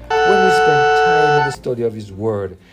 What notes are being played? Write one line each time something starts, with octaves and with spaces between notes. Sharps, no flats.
A4 F#5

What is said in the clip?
When we spend time in the study of His Word,